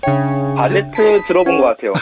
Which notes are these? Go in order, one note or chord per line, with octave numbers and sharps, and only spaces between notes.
C#3 D4 C#5 E5 G5
A5 B5 D#6 B6
C#4 G#4 B4 F#5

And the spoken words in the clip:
가제트 들어본 것 같아요.